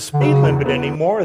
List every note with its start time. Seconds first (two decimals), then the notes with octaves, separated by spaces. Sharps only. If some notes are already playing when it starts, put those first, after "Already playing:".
0.13 D3
0.20 C#3 F#3
0.43 E2
0.66 B3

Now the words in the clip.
speed limit anymore,